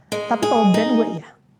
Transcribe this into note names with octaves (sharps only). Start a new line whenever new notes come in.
G#3
G#4
D#4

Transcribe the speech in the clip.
tapi kalau brand gue iya